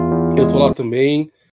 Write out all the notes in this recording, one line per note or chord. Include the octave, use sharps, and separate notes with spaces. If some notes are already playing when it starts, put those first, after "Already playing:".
Already playing: E2 F4
E2
G#3